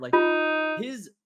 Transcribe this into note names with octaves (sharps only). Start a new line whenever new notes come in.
D#4 F4